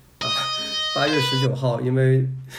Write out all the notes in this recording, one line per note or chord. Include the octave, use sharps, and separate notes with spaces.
D#5
C5
B4